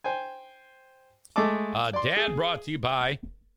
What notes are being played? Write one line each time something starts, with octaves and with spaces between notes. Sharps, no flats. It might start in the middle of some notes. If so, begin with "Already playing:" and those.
C5 G5 G#5
G#3 A3 A4 D#5 A5 D6
D5 C6
G#4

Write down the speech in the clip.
Uh, Dad brought to you by